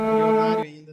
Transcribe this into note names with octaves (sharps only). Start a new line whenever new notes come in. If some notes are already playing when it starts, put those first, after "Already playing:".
Already playing: A3